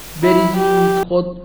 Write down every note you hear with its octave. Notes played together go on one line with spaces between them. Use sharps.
E4
G4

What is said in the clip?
بریزید خود